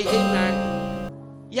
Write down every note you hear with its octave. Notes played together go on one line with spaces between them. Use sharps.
F3 G3 C4 C5 D#5